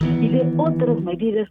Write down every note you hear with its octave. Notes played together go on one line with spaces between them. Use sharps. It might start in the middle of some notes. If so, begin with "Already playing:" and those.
D#3 E3 B3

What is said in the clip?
y de otras medidas